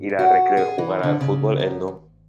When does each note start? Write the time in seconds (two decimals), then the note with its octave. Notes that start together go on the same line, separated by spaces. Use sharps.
0.19 F#4
0.57 G#4
0.78 E3
1.03 D3
1.21 C#3
1.60 F#2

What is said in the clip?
ir al recreo y jugar al fútbol, él no.